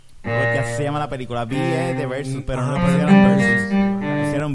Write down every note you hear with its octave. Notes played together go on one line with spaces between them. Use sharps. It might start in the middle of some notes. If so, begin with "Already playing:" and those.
A#2
C3
F3
G3
A#3
G3
D3